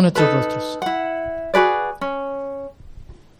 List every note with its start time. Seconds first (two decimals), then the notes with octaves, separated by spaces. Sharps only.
0.15 D#4 A4 B4
0.82 E4 F#5
1.54 F#4 G#4 B4 D5
2.01 C#4